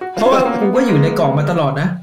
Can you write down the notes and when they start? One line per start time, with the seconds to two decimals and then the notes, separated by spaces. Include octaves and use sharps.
0.01 F#4
0.17 F4
0.25 C#4
0.31 B3
0.45 A#3
0.61 B3
0.75 A#3
0.89 G#3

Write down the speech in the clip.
เพราะว่ากูก็อยู่ในกรอบมาตลอดนะ